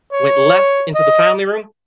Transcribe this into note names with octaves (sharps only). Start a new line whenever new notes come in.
C#5
D#5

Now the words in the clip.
went left into the family room,